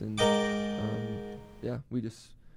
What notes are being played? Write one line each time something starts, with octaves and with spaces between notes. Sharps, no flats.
G#2 A#4 D#5 G5 D6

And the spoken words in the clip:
And um, yeah, we just